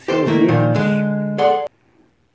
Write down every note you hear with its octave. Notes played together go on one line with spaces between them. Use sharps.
G4 A4 C5
D#3 A3 A#3 E4
A#2 D#3 F3
D3 G#3
G#4 A4 D5 F#5 C6